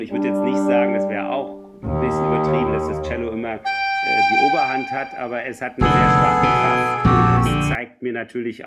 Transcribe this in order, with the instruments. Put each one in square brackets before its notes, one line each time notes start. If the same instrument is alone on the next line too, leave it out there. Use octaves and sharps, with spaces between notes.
[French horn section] G3 D4
[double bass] D#2
[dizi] G5
[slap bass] F1 D#2 D3 [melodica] B3 G#4 A4
[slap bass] B2
[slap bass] A#1 F2 A#2 [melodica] F#4 G4 A4
[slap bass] D3 [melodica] G5